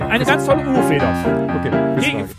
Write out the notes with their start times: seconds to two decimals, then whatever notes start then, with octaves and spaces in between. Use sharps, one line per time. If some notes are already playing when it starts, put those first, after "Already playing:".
0.01 C#2
0.26 C#3 G3 C#4 F4
0.50 C#2
0.75 C#3 G3 C#4 F4
0.99 F2
1.23 C#3 G3 A#3 E4
1.48 F2
1.72 C#3 G3 A#3 E4
1.97 C#3